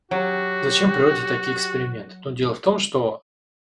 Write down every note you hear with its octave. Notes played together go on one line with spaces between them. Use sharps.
F#3 F#4 G4